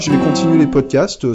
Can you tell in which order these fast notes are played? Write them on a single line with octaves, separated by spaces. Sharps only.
E4 F#3 C4